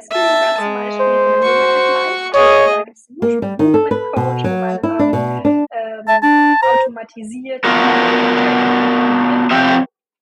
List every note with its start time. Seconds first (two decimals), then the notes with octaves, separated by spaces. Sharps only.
0.10 E5 A5
0.61 G#3
1.01 C5
1.42 F#4 C#6
2.34 G#4 C#5 D#5
3.22 A#3
3.42 G3
3.59 D#3
3.74 A4
3.91 B4
4.17 B2
4.44 F#3
4.83 E4
4.99 D4
5.13 B2
5.45 D4
6.08 E5 A5
6.22 D4 A5
6.63 C5 A#5
7.64 B3 D4 F4 F#4 A#4
9.51 C3 F3 C4 G4 C5 E5